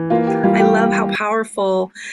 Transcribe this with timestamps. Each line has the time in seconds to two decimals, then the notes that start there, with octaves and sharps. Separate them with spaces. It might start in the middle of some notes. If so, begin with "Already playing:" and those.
Already playing: E3
0.10 A#3 F4
0.27 G4
0.44 G3 F4
0.59 G4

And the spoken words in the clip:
I love how powerful